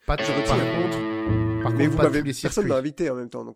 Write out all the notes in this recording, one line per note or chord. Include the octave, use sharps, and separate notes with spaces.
E4 A4 C#5
B2 E3
B1 E2 A2
A#2 G6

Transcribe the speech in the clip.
Pas- je retire. Par contre, par Mais contre, vous pas m'avez, tous les personne m'a invité en même temps, donc